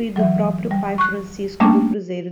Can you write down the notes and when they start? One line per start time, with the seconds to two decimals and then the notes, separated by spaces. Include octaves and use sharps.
0.16 E3 F#3
0.71 G3
0.98 C#6 F#6
1.60 G3 A3 A#3 C#4 D4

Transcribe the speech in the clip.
e do próprio pai Francisco do Cruzeiro